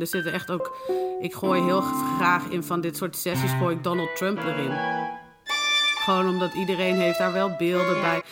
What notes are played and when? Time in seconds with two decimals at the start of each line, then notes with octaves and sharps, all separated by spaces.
0.13 G6
0.60 C5
0.89 F#4
1.44 D3 A3 C4 E4
3.34 C3
3.91 E3 B4
4.37 E3 A#3 B4 C#5 F5
4.69 G5 G#5
5.48 D6 A6
6.01 A5
6.84 E5
7.73 F4 C#5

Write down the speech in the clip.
Er zitten echt ook, ik gooi heel graag in van dit soort sessies, gooi ik Donald Trump erin. Gewoon omdat iedereen heeft daar wel beelden Ja, bij.